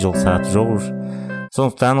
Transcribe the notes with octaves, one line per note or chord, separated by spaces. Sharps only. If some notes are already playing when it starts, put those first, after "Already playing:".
Already playing: E5
C3 G3 C4 E4 C#5
C5
E5
C5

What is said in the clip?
жылы сағаты жоқ уже. Сондықтан